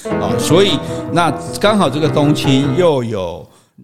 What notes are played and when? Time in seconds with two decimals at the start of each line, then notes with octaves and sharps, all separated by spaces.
0.05 A3
0.10 E2 G#3
0.29 B2 A#3
0.41 D4
0.50 B2 D#4
0.65 D#4
0.68 E2 E4
0.88 B2 E4
0.98 D#4
1.06 B2 E4
1.27 E2 F4
1.47 B2
1.66 A#2 F#4
1.86 C2
1.97 F#4
2.05 C2 G4
2.24 C2
2.44 C2 G#4
2.64 C2